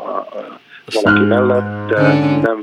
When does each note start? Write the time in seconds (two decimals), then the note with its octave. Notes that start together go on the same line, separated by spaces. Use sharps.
1.05 G#2 F6 F#6
1.97 D3 C#4